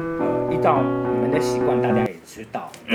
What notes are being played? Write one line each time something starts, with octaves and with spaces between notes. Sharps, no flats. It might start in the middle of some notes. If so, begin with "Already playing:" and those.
Already playing: E3
B2 D4
B2
B2 C#4
B2
B2
B2
A2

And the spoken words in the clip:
呃，依照你们的习惯，大家也知道，